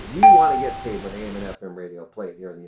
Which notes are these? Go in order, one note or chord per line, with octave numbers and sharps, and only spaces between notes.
G5